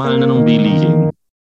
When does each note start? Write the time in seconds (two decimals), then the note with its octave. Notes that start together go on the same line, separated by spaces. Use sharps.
0.05 A#3
0.35 D#3
0.66 D#3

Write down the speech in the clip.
mahal na nung bilihin.